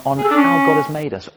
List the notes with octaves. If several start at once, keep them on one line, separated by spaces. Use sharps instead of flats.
G#4
A4
D4
C#4